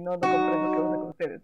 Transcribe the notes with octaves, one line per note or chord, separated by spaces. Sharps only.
F#3 D#4 F#4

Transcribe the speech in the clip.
no, no comprendo qué onda con ustedes,